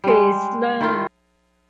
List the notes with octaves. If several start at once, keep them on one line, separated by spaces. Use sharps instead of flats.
G3 G#3
D#3 E4 F4